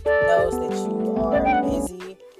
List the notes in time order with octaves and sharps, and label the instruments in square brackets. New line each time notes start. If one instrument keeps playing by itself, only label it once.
[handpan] A4 [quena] D5
[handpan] A4
G4
B3
G3
A3
A3
B3
[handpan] C#4 [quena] D5
[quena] G5
[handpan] D4
[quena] F#5
[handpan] C#4